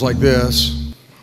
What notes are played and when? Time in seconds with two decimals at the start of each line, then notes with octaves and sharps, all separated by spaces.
0.03 E2 B2
0.19 C#2 A#3